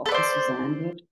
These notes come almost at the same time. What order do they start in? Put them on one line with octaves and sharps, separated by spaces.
A4 B4 D5 C5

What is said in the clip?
ob das so sein wird,